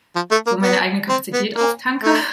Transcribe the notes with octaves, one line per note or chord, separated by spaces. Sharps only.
F3
A3
A#3
B3
C4
B3
A#3
A3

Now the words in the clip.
so meine eigene Kapazität auftanke